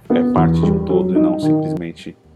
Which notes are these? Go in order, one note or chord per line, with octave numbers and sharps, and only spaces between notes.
B3
E2
G3
F#3
D#4
D#3